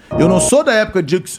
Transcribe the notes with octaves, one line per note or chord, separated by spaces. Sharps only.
B1 A2 F#3 A#3 D#5